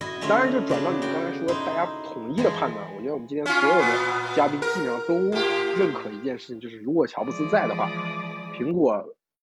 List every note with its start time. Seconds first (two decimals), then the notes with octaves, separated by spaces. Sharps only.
0.01 E4 F#4 D#5
0.21 D3 A3 C#4 F4 D#5
0.69 C#3 F#3 B3 D4
1.02 F#4 G5
1.48 D#4 E4 C5
2.38 E3 F3 G#3
3.46 C#4 F4
3.79 A#2 B3
4.62 A#4
5.32 A2 G4
7.23 E3 F3 G#3 D5 D#6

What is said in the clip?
当然就转到你们刚才说大家统一的判断，我觉得我们今天所有的嘉宾基本上都认可一件事情，就是如果乔布斯在的话，苹果